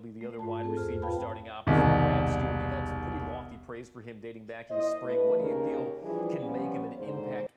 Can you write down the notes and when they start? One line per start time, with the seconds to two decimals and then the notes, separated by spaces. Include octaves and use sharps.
0.21 A3
0.39 G#2 F4 A5
0.64 C4 G#4 A4
0.77 E2 G2 G#4 C5 F6
1.02 F4 B4 F5 G5 A5 B5
1.67 E1 C2 D#3
4.69 A#2 E4 C5 D#5
5.04 G2 A3 E4 B4
5.39 D#2 C#3 A#4
6.01 E3 F3 G3 D4 E4 G#4
6.41 F3 G3 B3 C#4
6.97 D#2 G#2 D3 C5